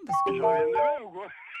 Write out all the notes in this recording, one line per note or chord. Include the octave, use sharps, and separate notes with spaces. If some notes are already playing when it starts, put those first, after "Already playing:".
G5 C#6
G4
A#4 E5 A5
A#4
D5 A5